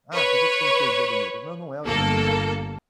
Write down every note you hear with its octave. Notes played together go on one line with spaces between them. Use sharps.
B4 C#5
G1 A#3 A4